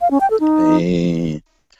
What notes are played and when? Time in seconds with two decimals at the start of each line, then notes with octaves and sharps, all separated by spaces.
0.01 F5
0.11 C#4
0.21 G5
0.30 A4
0.40 D#4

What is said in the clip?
Uh,